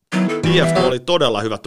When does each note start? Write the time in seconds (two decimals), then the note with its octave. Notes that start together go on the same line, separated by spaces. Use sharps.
0.12 D#3 F#3 B3 E4
0.29 A4
0.43 E3 G3 B3 F#4 D7
0.62 E5
0.75 B1 E2 F#3 G4